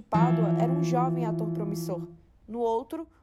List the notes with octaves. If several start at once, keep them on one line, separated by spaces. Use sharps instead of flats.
E3 F3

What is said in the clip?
Pádua era um jovem ator promissor, no outro,